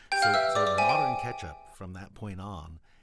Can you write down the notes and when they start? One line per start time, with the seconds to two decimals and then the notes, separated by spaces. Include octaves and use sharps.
0.12 G4 G5 G6
0.22 F5 F6
0.34 B4 E5 E6
0.55 G#4 D5 D6
0.67 D5 D6
0.78 C5 E5 G5 G#5
0.89 G5